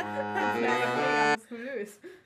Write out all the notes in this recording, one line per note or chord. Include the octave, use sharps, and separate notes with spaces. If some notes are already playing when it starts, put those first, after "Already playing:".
Already playing: G#2
G#2
A#2
B2
B2
D3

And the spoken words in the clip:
die sind einfach mega muskulös.